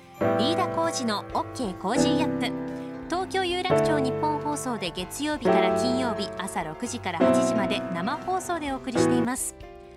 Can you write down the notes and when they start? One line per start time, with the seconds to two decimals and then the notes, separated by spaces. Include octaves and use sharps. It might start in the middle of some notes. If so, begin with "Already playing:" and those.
0.21 A2 G3 B3 E4 G4
1.95 C3 E3 B3 D4
3.70 D3 A3 E4 A4
5.45 F#3 A3 E4 G4
7.20 B2 F#3 C4 E4
8.95 A2 E3 B3 F#4